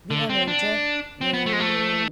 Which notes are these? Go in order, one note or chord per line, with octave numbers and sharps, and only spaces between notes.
D3
C4
D4
C4
B3
A3
G#3
A3